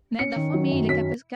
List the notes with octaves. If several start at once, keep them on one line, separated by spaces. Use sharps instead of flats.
C#4 C#7
D#3
F#3
F#2
C#4 B6